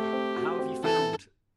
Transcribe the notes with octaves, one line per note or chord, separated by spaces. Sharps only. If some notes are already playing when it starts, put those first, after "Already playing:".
Already playing: A3 C4 G4
C4
F#4
C4
E3 A4